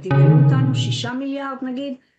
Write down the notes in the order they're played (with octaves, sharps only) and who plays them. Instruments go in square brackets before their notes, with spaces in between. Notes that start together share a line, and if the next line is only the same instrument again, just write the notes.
[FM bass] C#3
D#3
C#3
B2
A#2